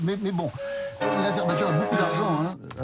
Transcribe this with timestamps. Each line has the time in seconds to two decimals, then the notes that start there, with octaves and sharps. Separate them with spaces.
0.57 C#5
1.00 G#2 C3 D5 A5
1.48 A2 C#4 D#6
1.92 D#3 G3 E4 C#6